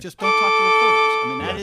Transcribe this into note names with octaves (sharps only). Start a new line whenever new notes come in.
A4 D6